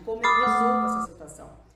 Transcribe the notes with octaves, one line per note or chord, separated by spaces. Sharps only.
B5 D6 D#6 F6 A6 C7
A3 F#5